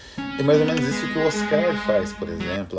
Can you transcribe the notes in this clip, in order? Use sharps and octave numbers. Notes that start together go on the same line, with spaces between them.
C#4
B3
G#3
F#3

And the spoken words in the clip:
É mais ou menos isso que o Oscar faz, por exemplo,